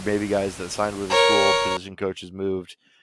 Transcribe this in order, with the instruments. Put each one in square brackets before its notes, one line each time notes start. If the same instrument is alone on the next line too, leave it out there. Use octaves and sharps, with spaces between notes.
[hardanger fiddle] A#4 C#5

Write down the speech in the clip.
Maybe guys that signed with the school, position coaches moved,